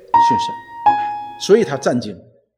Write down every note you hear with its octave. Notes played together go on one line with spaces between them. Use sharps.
A#5
G#5